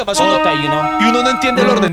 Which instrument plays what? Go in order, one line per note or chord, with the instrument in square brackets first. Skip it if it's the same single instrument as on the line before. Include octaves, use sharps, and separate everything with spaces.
[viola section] D#4 [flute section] D#5 A#5
[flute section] F#5 E6
[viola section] F#3 G#3 D5